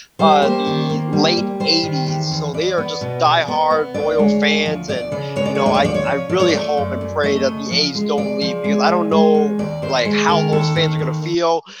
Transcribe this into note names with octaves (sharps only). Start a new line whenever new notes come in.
G3 C5
A#3 C5
D#3
A#3
G3
G3
G3 C5
D#3
E2
E2
E2 D5
B3
B2
E2
B3
B3
D2 D5
G#3 C#5
D2
F3
D2 D5
C#3 D5
G#3 C#5
D5
D2 C#5
D5
C#5
F3 D5
C#5
F3
F3 D5
C#5
D5
A3
F#2
F#2
A3 D#5
C#3
F3
G#3
C#3 D5
F3
G#3
F3
G#3
E2
D#2 D5
D#2 C5
G#3
D#3 A#4
D#2 A4
D#3
D#2